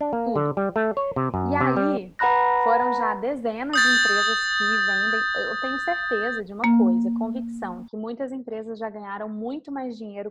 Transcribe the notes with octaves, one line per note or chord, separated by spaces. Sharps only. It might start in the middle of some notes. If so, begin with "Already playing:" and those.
D4
A#3
D3
G3
A3
C#5
C3
F#2
C3
G3
B4 F#5 A#5 B5 F#6 A#6
D#6 G6 A6
A#3